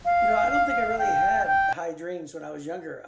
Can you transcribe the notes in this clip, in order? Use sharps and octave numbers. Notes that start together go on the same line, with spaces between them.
F5
G5
G5